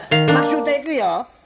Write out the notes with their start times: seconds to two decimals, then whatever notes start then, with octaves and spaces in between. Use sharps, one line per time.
0.11 D#3 F5
0.28 A#3 D4